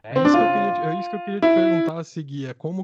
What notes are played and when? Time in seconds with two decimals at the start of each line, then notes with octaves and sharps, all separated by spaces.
0.16 C4
0.25 D4
0.34 F4
1.42 E4